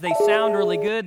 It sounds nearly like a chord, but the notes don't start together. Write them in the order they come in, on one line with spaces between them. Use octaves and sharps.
A5 E5 D5 G#4